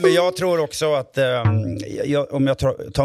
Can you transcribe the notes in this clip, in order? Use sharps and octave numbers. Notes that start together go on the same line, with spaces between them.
F#4
G#2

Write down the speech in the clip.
men jag tror också att ehm, jag, om jag tar,